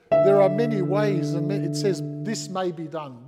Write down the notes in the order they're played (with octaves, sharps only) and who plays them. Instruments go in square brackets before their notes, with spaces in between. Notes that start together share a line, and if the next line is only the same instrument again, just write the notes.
[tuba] D3 [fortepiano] E5